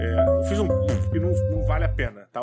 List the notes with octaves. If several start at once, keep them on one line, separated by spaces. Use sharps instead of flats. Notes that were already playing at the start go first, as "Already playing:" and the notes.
Already playing: E2 C4 E5
E5
E2 C#5
G2 C5
G2
G#1